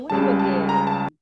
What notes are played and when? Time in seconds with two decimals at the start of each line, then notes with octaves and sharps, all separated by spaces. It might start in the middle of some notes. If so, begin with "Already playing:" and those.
0.10 C#2 C#3 G3 A5
0.39 A5
0.69 A#5
0.87 A5